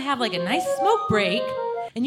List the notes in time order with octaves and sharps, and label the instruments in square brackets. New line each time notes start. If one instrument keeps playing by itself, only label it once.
[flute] F#4
C5
F#5
C#5
G5
D#6
G4
D#5
C5
A#4
F5